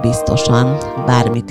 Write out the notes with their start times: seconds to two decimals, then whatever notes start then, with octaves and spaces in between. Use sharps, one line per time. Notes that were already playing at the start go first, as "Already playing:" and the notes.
Already playing: D#3 A#3 D#5
0.12 C5
0.38 D#3 A#3 F4
0.67 A#4
0.95 D#3 A#3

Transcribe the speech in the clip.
biztosan, bármit